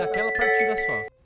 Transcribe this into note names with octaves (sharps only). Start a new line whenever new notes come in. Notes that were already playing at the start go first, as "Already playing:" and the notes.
Already playing: A4 C#5 F#5
B6
A6
A4 C#5 F#5 B6
C#7
B6